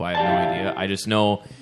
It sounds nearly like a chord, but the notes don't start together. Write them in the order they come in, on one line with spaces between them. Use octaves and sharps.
A5 D5 G4 F5 E4